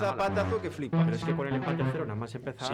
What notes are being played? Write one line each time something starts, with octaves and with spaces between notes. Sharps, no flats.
G2
F#2
E3
E3
C3
F#3
E3
C3